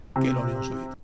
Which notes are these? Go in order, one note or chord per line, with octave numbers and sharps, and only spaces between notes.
C3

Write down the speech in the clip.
que la Unión Soviética.